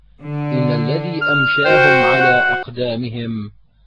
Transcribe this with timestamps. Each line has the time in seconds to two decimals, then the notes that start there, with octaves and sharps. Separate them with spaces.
0.23 D3
1.22 F6
1.65 F#4 C5 G5
2.20 F#5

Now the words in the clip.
إن الذي أمشاهم على أقدامهم